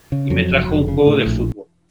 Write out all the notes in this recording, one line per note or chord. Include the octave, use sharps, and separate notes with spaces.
C#3
F2 F#3
F1
F1
C#3
A2
A#1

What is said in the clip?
y me trajo un juego de fútbol.